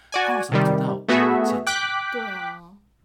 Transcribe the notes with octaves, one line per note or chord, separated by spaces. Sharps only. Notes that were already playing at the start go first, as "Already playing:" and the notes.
F#4 D5 G#5
C3 D#3 G3
A3 B3 F#4 G#4 E5
G5 D6 F#6 B6